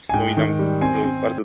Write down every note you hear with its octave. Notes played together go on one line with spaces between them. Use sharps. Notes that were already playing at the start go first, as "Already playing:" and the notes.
G#5
G#2 G5
D#3
G3
C4 G#5
C4